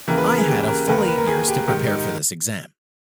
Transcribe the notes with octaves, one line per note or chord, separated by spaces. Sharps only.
D#2 C#3 E3 A#4
B4
A#4
G#4
G4
A#4
D#2 D#3 B4
A#4
B4
A#4
G#4
G4
G#2 D#3 G4
D#4